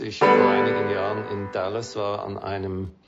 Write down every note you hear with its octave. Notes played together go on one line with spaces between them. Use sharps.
D3 G3 B3